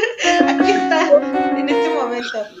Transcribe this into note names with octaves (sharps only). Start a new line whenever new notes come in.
D#4 F4
C#4
C#4 F#4
C4
C#4
D4 F#4
C#4
F4 A#4